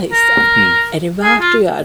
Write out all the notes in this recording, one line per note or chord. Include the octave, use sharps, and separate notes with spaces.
A#4
G#4
F4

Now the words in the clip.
hissen. Mm. Är det värt att göra